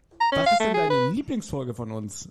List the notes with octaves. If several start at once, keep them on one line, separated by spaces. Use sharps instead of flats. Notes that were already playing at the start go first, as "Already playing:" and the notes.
A#5
C#4
F5
A3
G#4
B4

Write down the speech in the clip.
was ist denn deine Lieblingsfolge von uns?